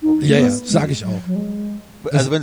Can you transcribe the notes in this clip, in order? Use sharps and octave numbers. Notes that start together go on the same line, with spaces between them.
D#4
A3
B3
G#3
F#3
F#3
G#3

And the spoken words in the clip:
Problem. ja, ja, sage ich auch. Also wenn